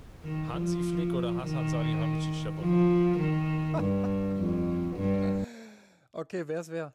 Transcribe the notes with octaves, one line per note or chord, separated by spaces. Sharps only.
D#3
F3
D#3
F3
D#3
G2
F2
G2